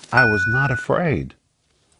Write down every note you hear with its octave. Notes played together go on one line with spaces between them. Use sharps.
F#6